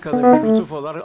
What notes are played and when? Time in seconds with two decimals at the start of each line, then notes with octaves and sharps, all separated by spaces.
0.13 B3
0.23 B3
0.33 D#4
0.43 A3